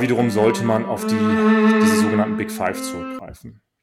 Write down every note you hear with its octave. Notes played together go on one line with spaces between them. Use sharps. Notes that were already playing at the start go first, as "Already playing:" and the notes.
G3
A3
C4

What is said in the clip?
wiederum sollte man auf die, diese sogenannten Big Five zurückgreifen.